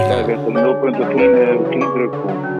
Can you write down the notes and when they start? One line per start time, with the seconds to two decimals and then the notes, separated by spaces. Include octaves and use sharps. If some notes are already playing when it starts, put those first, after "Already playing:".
Already playing: C#3 F#4 C#5 F#5
0.12 C#3
0.24 D3
0.55 G#4 C#5 G#5
0.93 G#3
1.02 F#3
1.18 F#3 E4 B4 D5
1.33 E3
1.49 C#3
1.65 C#3
1.81 C#3 G#4 D5 G#5 C#6
2.13 D3
2.29 F#3
2.44 C#4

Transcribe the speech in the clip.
vijf wedstrijden nul punten geen, eh, geen druk voelt.